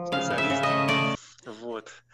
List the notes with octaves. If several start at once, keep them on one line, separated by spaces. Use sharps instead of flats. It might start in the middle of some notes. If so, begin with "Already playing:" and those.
Already playing: F3
C#3 F5
C#3
E5
C#3
D#5
A3
A3 D5